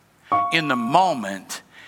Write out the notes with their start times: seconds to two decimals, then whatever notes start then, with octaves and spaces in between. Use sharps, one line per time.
0.32 F5 C#6